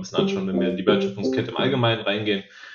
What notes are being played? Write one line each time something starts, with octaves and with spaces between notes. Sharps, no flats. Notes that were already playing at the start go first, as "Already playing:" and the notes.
G3
C4 F4 A#4 D5
G3
C4 G4
G3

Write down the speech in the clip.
bisschen anschauen, wenn wir in die Wertschöpfungskette im Allgemeinen reingehen.